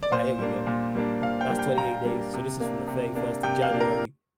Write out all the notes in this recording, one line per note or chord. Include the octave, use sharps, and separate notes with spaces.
D5
A#2 C5
G3 A#3 D4
A#2
G3 A#3 D4
A#2 F5
G5
G3 A#3 D4
G5
A#2 A#5
G3 A#3 D4
C3
A#3 D4
C3
A#3 D4
C3 G5
F5
A#3 D4
A#4